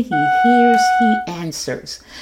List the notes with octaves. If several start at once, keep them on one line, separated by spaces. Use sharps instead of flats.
F#5